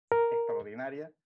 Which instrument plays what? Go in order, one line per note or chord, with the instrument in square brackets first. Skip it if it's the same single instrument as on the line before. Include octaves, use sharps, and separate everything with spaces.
[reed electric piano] A#4